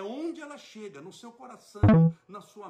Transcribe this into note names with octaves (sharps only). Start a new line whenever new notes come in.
G#2
A3
E3